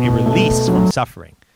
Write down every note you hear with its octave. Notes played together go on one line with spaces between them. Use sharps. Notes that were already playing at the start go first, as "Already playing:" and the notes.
Already playing: B2
A3
F#3